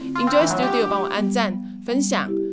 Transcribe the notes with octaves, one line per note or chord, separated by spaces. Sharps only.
F4
C4
E3
F#3
G4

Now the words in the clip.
Enjoy Studio 帮我按赞分享，